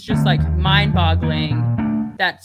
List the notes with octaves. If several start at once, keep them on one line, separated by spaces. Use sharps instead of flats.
D3 A3 C4
D#2
D3 F3
F2
D#3 A#3
A#2
A3 D4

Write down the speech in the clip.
just like mind boggling that